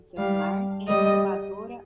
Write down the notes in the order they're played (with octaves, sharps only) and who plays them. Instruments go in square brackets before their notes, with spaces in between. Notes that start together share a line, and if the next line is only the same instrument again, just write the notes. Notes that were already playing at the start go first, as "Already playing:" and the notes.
[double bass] G3 [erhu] F5
[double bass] G3 [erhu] D#5